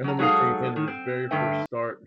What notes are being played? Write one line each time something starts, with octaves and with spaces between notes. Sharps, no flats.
F#3 A#5
F#3 G#3 D#4 G#4 A4 F5
D#3
C4
G2 D3 A3 E5 G5